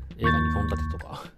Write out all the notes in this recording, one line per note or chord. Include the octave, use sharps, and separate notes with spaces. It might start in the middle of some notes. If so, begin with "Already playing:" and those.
D#2 C#6 G6 A6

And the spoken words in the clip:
映画2本立てとか